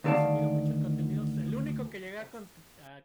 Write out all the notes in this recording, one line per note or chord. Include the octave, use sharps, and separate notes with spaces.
D2 D#3 A4 D5 F5 A5